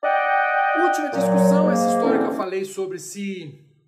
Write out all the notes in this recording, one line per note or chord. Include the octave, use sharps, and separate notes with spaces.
D5 D#5 F#5 G5
A#2 F#3
G#2 A#3
D3 E3 C4 C#4